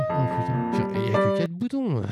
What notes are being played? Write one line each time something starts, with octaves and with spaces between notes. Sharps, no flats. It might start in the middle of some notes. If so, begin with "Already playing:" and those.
Already playing: D#5
F2
F2
A#2
G3
G3
G3 D5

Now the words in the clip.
Oh putain. Je fais, Et il y a que quatre boutons.